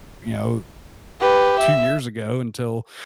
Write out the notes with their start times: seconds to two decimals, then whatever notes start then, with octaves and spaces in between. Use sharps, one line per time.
1.21 G4 B4
1.60 E5